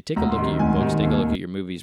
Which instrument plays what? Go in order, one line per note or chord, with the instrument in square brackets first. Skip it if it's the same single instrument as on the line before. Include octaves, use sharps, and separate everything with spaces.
[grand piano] D2 A#5
C6
C3 D#3
D2 G#5
C3 D#3
D#2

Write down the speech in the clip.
Take a look at your books. Take a look at your movies.